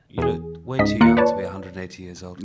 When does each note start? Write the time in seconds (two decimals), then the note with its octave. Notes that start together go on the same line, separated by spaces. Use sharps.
0.18 E2 G#4
0.79 C#2 G#2 D#5 B6
1.00 D#2 A#3 F4 A#5 F#6 C#7
1.17 B4 C#5 D5 A5